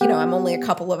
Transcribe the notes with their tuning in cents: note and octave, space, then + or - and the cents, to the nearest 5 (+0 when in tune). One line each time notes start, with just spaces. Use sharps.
B3 +0 G4 +10 F#5 -15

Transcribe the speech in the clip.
you know, I'm only a couple of